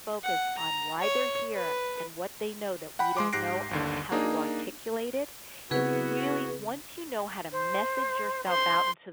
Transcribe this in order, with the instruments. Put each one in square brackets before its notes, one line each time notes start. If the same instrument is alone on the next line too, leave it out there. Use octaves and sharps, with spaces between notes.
[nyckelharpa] F#5
A#5
C#5
B4
[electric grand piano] F#5 G5 B5
G#3 C6 D6
G#2 G4 F#6 A#6 C7 D7
G1 D#2 D3
A#3 D4 D#4 G#4
[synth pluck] C#3 C4 [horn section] B3 E4 F#4 [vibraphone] G#4 B4
[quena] C5
[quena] C5 [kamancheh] C6